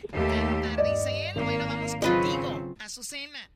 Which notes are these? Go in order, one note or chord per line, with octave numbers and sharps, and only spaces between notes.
D#2 A3 G4
G2 D5 D#5
G#1 A#3
C#3 F#3 C4 F4 B4 D#5